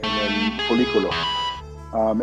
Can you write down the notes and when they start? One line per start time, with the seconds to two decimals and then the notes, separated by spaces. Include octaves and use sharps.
0.04 A3
0.59 G#4
1.11 E2
1.23 B5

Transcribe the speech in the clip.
en el folículo. Um,